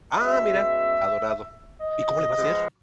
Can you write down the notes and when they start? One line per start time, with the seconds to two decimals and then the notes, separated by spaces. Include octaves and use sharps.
0.16 B2 G#3 C#4 E5
1.81 D#5
2.37 F3 G#3 B3